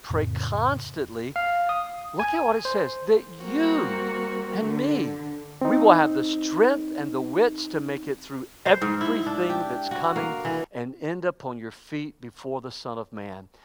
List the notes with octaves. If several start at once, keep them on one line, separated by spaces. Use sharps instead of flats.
F2 A2 C#3 C4
F5
D#6
G#5
C5
G3 A#3 C4 F#4
D3
C4 D#4
C5
G#2
E4
D4
G4
F#4
A#3
E3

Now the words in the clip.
Pray constantly. Look at what it says that you and me, we will have the strength and the wits to make it through everything that's coming and end up on your feet before the Son of Man.